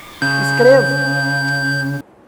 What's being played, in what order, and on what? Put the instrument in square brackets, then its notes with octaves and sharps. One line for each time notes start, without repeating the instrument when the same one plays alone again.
[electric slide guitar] C#3 [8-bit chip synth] G6